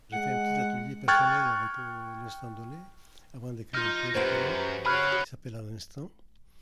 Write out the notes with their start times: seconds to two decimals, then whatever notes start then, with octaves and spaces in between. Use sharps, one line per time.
0.13 G#3 F#5
1.08 G5 C#6 F6 F#6 G#6 A6
3.75 D#4 F4 F6 G6
4.15 F#2 G4 B4 C5 F#5
4.86 C#4 F#4 G#4 C#5 B5 F6 F#6